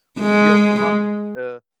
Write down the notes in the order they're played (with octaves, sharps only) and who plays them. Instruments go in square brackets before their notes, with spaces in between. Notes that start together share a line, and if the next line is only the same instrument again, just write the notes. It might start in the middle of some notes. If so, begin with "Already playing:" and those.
[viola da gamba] G#3